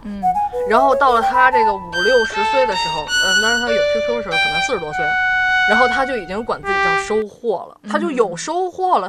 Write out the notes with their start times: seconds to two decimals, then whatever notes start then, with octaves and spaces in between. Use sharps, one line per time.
0.23 F#5
0.35 G#5
0.52 B4
0.72 E5
0.90 C#5
1.06 A#4
1.21 G5
1.33 B5
1.52 A5
1.93 G6
2.32 A4
2.73 A#5
3.09 F#6
3.67 D5
4.31 G5
4.93 F#5
6.65 G4